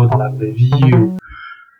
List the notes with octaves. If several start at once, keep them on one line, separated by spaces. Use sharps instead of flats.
C3
D3
D#3
F3
F#3